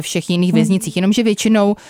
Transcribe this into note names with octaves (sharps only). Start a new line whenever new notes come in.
A3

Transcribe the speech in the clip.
všech jiných věznicích, jenomže většinou